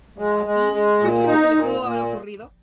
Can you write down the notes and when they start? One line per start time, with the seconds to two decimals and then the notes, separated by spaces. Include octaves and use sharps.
0.18 G#3
0.46 G#3
0.73 G#3
1.00 A#2
1.27 D#4
1.54 A#2
1.81 A#2